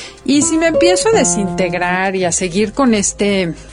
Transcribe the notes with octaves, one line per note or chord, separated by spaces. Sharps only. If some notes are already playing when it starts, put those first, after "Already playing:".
E4
C#5
F3